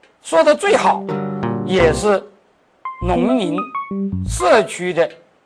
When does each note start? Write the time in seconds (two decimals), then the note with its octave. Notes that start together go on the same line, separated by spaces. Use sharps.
0.67 G3 F#5
1.09 G2 D3 F#3 A#4
1.43 A#2
1.79 C2 A#2 F4 G4 C5
2.85 C6
3.01 A#1
3.16 B3
3.29 E5
3.44 D4
3.58 D#6
3.75 C#6
3.91 G3
4.12 F#2
4.26 A1
4.40 C6
4.54 E5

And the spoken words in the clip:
说的最好，也是农民社区的